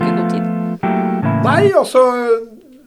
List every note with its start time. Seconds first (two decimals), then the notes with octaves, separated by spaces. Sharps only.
0.01 F3 A3 B3 F4
0.83 F#3 A3 A#3 E4 G4
1.22 A2 C#3 E3 A#3 E4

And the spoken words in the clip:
ikke god tid. Nei, altså